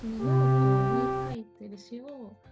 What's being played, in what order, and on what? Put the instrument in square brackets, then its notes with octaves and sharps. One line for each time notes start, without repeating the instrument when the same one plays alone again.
[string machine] C3 [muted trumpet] G4